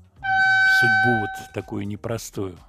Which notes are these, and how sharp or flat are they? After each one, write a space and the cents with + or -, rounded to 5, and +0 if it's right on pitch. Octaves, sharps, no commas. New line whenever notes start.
G5 -40